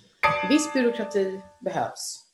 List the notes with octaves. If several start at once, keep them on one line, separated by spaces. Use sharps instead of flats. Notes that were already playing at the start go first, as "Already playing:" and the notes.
D5 A5 D#6 G#6 C7 D7